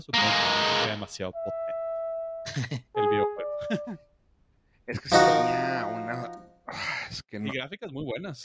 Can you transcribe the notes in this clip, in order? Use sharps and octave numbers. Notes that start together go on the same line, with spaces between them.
G#3 A#3
E5
G#4
D5
F3 D#4 F#4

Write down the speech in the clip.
Supongo que era demasiado potente el videojuego. Es que sí Pero- tenía una... Ah, Es que no, Y gráficas muy buenas.